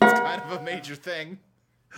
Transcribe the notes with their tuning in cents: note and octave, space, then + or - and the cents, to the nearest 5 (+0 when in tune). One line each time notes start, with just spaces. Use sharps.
A#4 +45 F#5 -15